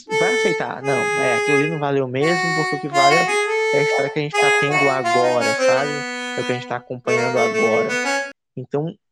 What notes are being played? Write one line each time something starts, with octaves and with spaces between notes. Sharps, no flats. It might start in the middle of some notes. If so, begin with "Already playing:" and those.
A4
G#4
F#4
F4
F#4
G#4
A4
G#4
F#4
F4
D#4
C#4
C4
B3
A3
A#3
A3
A3
A3
B3
C#4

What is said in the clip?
vai aceitar. Não, é, aquilo ali não valeu mesmo, porque o que vale é a história que a gente está tendo agora, sabe? É o que a gente está acompanhando agora. Então,